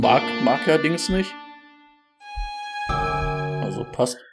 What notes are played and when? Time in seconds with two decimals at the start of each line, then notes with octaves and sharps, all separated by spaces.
0.03 A#3 D4 A5
2.23 G#5
2.89 F#2 D3 G5 D6 E6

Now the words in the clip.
mag, mag ja Dings nicht. Ja. Also passt.